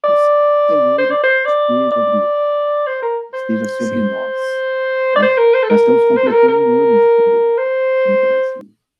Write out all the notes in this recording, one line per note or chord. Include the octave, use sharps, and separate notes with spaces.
D5
C5
D5
C5
D5
D5
C5
A#4
C5
D5
C5
A#4
C5
A4
A#4
C5
A4
A#4
A#4
C5